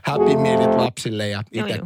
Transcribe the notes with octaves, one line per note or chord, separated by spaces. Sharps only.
F2 C3 F3 A3 F#4 G#4